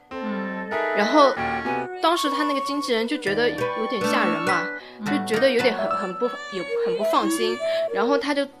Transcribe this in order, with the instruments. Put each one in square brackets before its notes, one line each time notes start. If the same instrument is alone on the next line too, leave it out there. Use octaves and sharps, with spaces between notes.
[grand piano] C4 [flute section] A4 D#5
[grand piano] D#4 G#4 A#4 [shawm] B4 [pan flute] E5
[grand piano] D#2 A#2 [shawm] C#4 [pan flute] G5
[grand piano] C3 B3 [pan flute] G#5
[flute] C#6
[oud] D#2 [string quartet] D5 [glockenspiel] A6
[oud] G4 B4 [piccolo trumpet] C#6
[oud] A3 B3 [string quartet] D4 E6 F6
[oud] B4 [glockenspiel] F#6 B6
[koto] A2 A3 F#4
A#3 D#4
F#3 B4 A5
[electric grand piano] E5
E6
[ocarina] A#4
E5
E4
F#4
E5
A#4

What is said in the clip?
嗯，然后当时他那个经纪人就觉得有点吓人嘛，就觉得有点很很不有很不放心，然后他就。